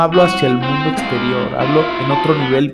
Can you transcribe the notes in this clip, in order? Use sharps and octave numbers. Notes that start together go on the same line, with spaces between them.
F#4
C4 C5
G#3 F5
E4 F4
F#3 A5
B3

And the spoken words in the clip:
hablo hacia el mundo exterior, hablo en otro nivel